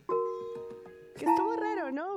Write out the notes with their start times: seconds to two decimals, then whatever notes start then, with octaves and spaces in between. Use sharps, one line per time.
0.09 F#4 A#4
1.26 E4 F5 A5 A#5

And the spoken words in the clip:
Que estuvo raro, ¿no?